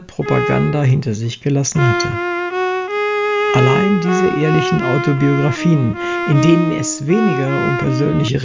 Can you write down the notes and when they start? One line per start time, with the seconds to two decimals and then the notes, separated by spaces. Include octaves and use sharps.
0.24 G#4
1.77 F4
2.15 F4
2.53 F#4
2.91 G#4
4.06 F#4
4.44 F#4
4.81 F4
5.20 F4
5.58 D#4
5.96 F4
6.35 D#4
7.11 F#4
7.49 F4
7.88 D#4